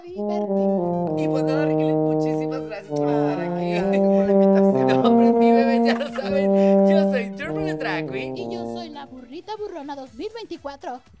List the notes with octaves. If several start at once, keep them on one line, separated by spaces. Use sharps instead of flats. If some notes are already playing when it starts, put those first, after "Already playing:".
G#3
G3
F3
D#3
D3
F3
G3
G3
C3
A#3
A#3
A#3
G3
D#3
D#3
C3
A#2